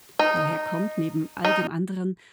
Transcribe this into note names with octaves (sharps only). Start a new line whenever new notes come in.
D#4
D#4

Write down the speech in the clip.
Woher kommt neben all dem anderen